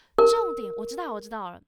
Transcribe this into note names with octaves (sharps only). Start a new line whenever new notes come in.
A#4